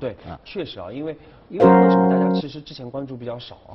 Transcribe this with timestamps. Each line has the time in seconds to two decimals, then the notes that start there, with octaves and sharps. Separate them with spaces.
1.60 F#3 C#4 F#4 A#4 C5 F5